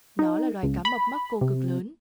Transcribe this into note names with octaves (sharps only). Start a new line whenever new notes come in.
D#4
C#2
B5
C3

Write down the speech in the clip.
Nó là loài cá mập mắc cô cực lớn.